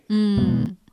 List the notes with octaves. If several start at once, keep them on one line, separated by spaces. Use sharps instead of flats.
B2 G#3 B3